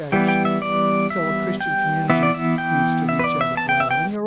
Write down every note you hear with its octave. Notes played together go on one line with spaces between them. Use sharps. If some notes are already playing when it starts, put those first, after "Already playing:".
E3 G3 B3 G5
G5
E5
D5
E5
G5
E3 B3 E5
D5
E5
G5
E5
B4
D5
E5
A5
G5
E5
G5